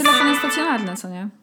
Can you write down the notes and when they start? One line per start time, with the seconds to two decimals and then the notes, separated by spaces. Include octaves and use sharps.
0.05 D5
0.13 B3
0.20 B4
0.28 A4